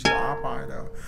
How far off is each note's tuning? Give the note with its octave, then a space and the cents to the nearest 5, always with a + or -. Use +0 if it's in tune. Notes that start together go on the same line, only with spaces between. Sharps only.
A#4 -35 G#5 +0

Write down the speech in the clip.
sit arbejde. Og,